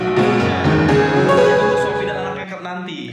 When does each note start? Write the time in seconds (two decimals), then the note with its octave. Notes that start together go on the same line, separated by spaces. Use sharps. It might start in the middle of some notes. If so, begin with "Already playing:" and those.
Already playing: B1 F#4
0.16 B2 G#3
0.40 F#1
0.64 E2 D#3 G#3
0.89 C#2 G#4
1.13 C#3 F#3
1.29 C#5
1.37 G#4 B4